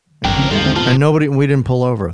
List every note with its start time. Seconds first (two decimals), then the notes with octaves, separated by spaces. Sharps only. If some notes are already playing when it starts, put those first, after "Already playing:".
0.25 G#1 F2 D4 A#4 G5
0.37 C#3 C4
0.51 D#2 G#2 F3 G3 A4
0.63 D3 C4
0.76 A#2 F3 B3 F4 A5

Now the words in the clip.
You know? Yeah. And nobody, we didn't pull over.